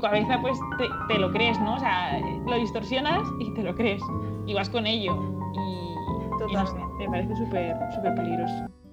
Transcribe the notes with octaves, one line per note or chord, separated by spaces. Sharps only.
F2 C#3 E3 G3 G#5
A#5
A#5
C6
D6
F#6
F6
E6
D#6
F#2 D#3 F#3 A#3 D6
A5
A#5
A5
G#5
A#5
D2 C#3 E3 G3 A5
A#5
B5
E2 C#3 F3 G#3 C#6
D6
C#6
C6
G#2 F3 A3 C#6
G2 D3 F#3 C6
A#5
A#5
A#5
C2 C3 F3 A3 C4 B5
C6
C#6
C6
A#2 G3 B3 G#5
A5
F5
E5
F5
E5
A#2 G3 A#3 F5
F5
F#5
G5